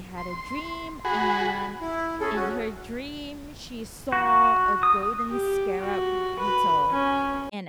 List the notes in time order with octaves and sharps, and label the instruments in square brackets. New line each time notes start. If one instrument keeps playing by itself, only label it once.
[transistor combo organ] C6
[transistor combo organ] F#4 G#4 [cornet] B5
[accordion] E4
[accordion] C#4 A4 [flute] G#4
[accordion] C#4 [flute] F#4
[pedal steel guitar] F#4
D#6
[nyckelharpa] G4
F#4
B4
C#4